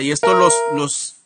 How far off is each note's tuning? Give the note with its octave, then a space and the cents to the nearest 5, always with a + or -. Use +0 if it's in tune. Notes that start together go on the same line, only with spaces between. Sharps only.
A#4 +0 E5 +35